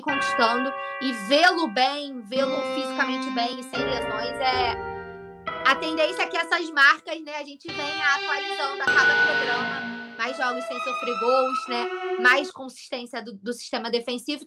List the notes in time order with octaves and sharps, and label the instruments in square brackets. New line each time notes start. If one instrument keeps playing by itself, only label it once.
[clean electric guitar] G4 C#5
[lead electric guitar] C4 C5
[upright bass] D#1 C2 [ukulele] C#4 G#4 D5 [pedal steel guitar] A#4 F5
[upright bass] E1 F2 [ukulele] G4
[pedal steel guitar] E4 B4 E5
[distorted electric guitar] G4
[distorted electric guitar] A#3 G#4 [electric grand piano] F#6
[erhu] E5
D#6
E6
F#4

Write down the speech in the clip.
conquistando. E vê-lo bem, vê-lo fisicamente bem e sem lesões é. A tendência é que essas marcas, né, a gente venha atualizando a cada programa, mais jogos sem sofrer gols, né? Mais consistência do, do sistema defensivo.